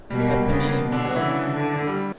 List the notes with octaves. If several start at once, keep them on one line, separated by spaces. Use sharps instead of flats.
B2 G3
A#3
G3
C#3 A#3
B3
A#3
B2
D3 D4
F#3 F#4
C#3 E3 E4
D3
G3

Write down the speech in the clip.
grazie mille, buongiorno.